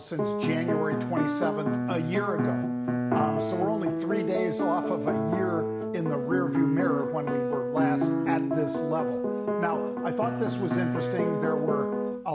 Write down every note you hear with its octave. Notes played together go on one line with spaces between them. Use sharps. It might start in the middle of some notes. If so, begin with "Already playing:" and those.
G#3
B2
G#3
B2
D4
G#3
B2
B2
G#3
B2
B2
B2
A2
A3
E3
E3
A3
A3
D4
A3
A2
A2
A3
A3
B3
C#3
C#3
B3
B3
B3
B3
C#3
E3
C#3
E4
B3
B3
G#3
G#3
B3
B3
B2
B2
B2
B3
G#3
B3
G#3
B3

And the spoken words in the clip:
since January 27th, a year ago. Um, so we're only three days off of a year in the rearview mirror when we were last at this level. Now, I thought this was interesting. There were a